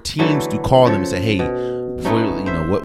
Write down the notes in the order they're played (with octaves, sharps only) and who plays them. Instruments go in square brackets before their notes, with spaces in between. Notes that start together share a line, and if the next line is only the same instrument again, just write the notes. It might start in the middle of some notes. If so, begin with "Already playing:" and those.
[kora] D3 E3 F#3 A3
C#3 F3 A4
B2
A3 B3 C#4 D#4
C5 E5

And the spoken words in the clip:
teams to call them and say hey before you know what